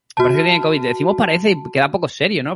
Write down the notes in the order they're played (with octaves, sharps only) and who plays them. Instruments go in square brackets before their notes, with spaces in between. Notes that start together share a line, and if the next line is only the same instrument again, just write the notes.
[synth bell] F#4 A5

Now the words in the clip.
que parece que tienen COVID. Decimos parece y queda poco serio, ¿no?